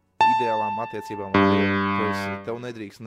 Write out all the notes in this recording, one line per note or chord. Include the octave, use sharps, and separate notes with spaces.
A5
G2